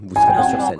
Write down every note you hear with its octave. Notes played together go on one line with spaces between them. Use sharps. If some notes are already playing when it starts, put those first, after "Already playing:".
G#5
G5
C4 F#5